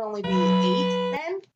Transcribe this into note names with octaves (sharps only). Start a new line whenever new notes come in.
F#3 B4